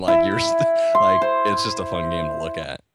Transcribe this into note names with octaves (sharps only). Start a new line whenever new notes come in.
E4
C6
C5